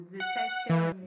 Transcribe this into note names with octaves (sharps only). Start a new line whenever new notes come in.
F#5
F#5
E3